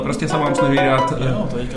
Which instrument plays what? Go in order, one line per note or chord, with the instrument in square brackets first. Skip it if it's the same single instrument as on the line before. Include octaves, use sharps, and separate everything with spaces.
[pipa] G3 F#4
F3
B4 C5 F5
E3 F#4 C#5 F#5
B5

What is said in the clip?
Prostě se vám snaží dát jo, to